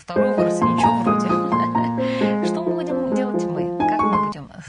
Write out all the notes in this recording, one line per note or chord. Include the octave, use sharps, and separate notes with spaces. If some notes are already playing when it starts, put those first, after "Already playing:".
G#3 C5
F3 D#5
A#2 C6
G#5
A#2 A#5
G#3 D#6
F3 D#6
A#2 C6
A#2 A#5
C4
G#3
F3
F3
C4
G#3
F3
F3
D#4 G#5
G#3 C#6
C6